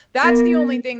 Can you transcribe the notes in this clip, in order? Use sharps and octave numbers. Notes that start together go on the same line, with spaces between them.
B3 A#4 A#6